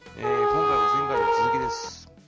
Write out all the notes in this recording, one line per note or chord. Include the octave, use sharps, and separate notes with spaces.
G#4
A#4